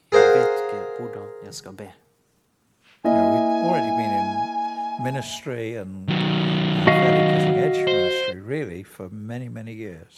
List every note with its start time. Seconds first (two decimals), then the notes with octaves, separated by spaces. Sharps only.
0.12 G#4 A#4 C5 F5 F#5
3.04 A#3 E4 D#5 G#5
6.08 D#3 F#3
6.87 F#4 D#5 F5
7.87 C5